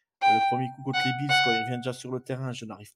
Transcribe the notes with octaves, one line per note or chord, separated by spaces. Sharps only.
G5
F#5
F#5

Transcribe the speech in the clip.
Le premier coup contre les Bills quand il revient déjà sur le terrain je n'arrive